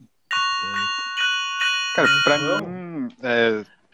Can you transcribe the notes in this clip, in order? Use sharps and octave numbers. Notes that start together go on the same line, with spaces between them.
C#6 F#6 A#6 F7
C#6 F#6 A#6 F7
F#6 A#6 D#7 F#7
F#6 A#6 D#7 F#7
F6 A#6 D#7 F#7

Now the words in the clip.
Único. Cara, pra mim, é,